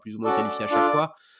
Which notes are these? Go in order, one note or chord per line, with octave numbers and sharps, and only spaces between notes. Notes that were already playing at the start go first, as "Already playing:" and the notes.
C#4 F#4 A4 D5
D4 F4 A4